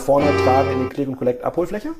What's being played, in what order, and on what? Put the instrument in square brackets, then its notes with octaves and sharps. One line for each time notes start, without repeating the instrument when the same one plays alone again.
[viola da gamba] F#2 G4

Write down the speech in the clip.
vorne tragen in die Click- und Collect-Abholfläche?